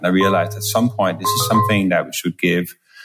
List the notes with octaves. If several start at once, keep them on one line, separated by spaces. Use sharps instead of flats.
G#2
G#2
B2
G#2